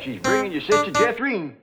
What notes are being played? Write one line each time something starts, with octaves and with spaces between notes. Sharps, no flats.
C4
D4
D4